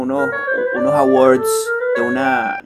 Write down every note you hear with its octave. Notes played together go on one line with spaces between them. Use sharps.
A#4
C#5
C5
B4
C5
D5
D5
C#5
G4
A4
A#4
B4
C#5
G5